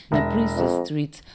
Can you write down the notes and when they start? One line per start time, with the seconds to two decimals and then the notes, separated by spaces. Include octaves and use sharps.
0.12 E1 E5 A#6
0.56 F2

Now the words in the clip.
Na Princess Street,